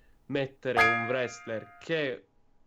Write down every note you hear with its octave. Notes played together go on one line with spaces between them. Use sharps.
F5 D#6 G#6 C7 D7